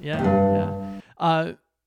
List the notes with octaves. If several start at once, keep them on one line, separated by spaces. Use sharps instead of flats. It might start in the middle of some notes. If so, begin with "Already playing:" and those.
A2
C3
G2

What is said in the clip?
Yeah, yeah. Uh,